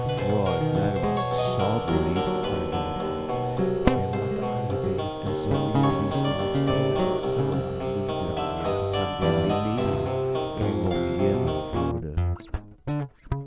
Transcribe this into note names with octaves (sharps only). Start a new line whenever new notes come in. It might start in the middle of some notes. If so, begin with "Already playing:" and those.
Already playing: B2
B4
E2 C5
B2 A#4
E2
C5
B2
C#5
E2
D#5
D3 A#4
D#2 A#4
D3 A#4
D#2 B4
D3
D#2
B2
C2
B2
C2 C5
B2
C2
D#3
D#2
D#3
D#2 C#5
D#3
D5
D#2
C3 D5
D#3
C2
C2
C3
D#3
D3 E5
G2 D#5
D3 D5
G2 D5
D3 D#5
G2 E5
C3
D#3
F2
F2 F5
C3
D#3
C#3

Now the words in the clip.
var ett närmast sagolikt arbete. Det var ett arbete som i viss mån krävde samma noggrannhet som det Linné en gång genomförde.